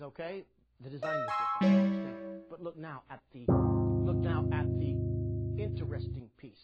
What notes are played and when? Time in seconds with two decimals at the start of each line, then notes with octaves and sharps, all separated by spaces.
1.03 D#5 E6 A#6
1.28 G#5 C6 C#6 E6
1.61 G3 E4 C#5
3.48 D#2 G#2 C3 F3